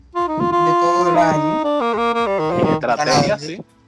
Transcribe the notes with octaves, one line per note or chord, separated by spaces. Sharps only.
F4
D#4
F4
F4
F4
D#4
D4
A#3
G#3
A#3
A#3
G3
D#3
F3
D#3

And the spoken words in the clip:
de todo el año. En estrategia, sí.